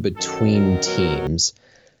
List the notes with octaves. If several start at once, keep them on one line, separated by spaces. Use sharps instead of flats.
F#2 D#3 F#3 A4
A#4
B2 F#3 A#4